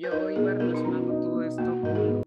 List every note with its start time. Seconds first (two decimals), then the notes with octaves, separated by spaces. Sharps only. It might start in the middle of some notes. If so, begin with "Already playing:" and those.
0.04 B4
0.11 D#4 A#4
0.36 B2 G#4
0.60 B3 A#4
0.74 D#4
0.85 F#3 C#4
1.09 D#4
1.34 B2
1.58 A#3 F#4
1.83 G#2 A#4
1.95 G#4
2.07 B3